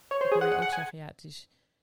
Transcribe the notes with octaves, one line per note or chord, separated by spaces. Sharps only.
C#5
C5
G#4
F#5
F#5
F#5
G#5